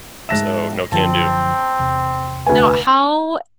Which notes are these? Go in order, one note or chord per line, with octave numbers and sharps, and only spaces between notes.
G#2 E5 A5 F#6 A#6 E7
F#2 D3 F3 C4 A5
E2 C3
D2 B4 G#5